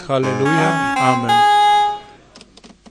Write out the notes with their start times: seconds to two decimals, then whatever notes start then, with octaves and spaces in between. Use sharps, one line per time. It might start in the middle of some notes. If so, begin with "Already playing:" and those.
0.23 G#2
0.45 C#4
0.96 C4
1.29 G#4